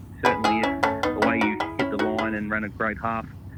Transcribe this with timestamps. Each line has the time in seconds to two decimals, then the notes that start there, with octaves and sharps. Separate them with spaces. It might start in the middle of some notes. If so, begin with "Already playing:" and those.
0.25 G#4 B4
0.44 E4 G#4
0.63 C#4 E4
0.83 A3 C#4
1.03 B3 D#4
1.22 C#4 E4
1.41 D#4 F#4
1.60 E4 G#4
1.79 C#4 E4
1.99 D#4 F#4
2.18 E4 G#4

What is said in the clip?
certainly, if the way you hit the line and ran a great half